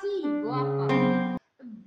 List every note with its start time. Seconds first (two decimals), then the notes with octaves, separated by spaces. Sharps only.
0.19 D4
0.45 C#3
0.89 F#3 B3 C4 D4